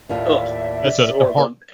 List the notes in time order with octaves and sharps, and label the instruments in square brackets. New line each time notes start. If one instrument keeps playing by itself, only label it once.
[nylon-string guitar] D#2 A2 F4 [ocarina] D5 [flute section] E5